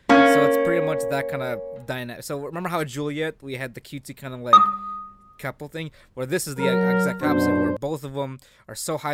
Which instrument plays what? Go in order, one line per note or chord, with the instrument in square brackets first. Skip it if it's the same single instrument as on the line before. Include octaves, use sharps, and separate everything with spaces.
[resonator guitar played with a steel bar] A#3 C#4
[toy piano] D#6
[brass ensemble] F#3 A#4
F#2 B2 D4 C5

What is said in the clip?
So it's pretty much that kind of dynamic. So remember how Juliet we had the cutesy kind of like couple thing where this is the exact opposite where both of them are so high